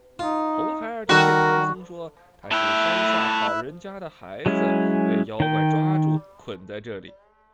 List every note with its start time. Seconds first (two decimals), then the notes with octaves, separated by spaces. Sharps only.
0.19 D#4 F4
1.09 D#3 G3 F#4 A4 A#4
2.52 A3 E4 E5 G5 F#6
4.46 F#3 G#3 C#4 E4
5.40 D#3 G5